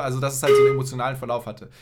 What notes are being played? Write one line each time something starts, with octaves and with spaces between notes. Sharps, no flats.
G#4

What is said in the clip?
Also, dass es halt so einen emotionalen Verlauf hatte.